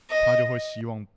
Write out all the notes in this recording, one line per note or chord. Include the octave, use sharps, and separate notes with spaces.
D#5